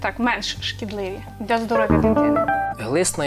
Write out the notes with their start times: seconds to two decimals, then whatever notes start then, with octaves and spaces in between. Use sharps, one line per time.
1.75 C#5
1.90 D#2
2.04 A3
2.16 D4
2.36 E5
2.48 G5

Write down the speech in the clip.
так, менш шкідливі для здоров'я дитини? Глисна